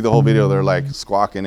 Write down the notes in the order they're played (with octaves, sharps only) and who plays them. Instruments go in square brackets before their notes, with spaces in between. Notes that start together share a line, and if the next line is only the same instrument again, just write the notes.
[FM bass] C#3